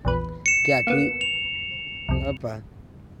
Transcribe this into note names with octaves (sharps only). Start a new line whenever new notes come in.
A#1 E2 B4
C#7 E7
A#3 B3
F7
C2 F2